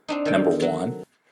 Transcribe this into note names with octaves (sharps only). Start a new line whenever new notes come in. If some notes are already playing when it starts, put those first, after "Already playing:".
C4 D4 D#4
D#3 A4 G5
F#3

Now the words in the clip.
number one,